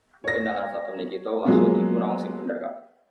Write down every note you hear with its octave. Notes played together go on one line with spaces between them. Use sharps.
C#5 A#6
F3 F#3 G#3 A#3 B3 C#4